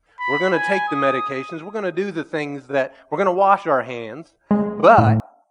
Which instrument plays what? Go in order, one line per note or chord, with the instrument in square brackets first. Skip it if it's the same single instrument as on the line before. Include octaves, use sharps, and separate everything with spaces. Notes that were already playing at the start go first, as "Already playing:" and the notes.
[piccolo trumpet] B5
G#5
D#6
[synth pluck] G#3
A2